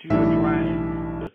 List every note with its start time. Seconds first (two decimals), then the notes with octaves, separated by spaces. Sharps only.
0.10 B1 A2 E3 G3 D4 E5